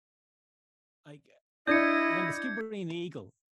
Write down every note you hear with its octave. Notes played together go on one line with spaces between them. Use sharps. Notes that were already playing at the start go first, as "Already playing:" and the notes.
D4 E4 D#5 G6 G#6 C#7